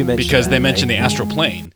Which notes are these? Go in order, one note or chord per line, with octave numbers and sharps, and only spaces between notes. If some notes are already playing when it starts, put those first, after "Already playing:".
Already playing: F3 F4
D2
D2
F#3 A3 F#4
F#2
F#2
D3 G#3 G#4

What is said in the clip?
do mention because that, they right? mentioned the astral plane.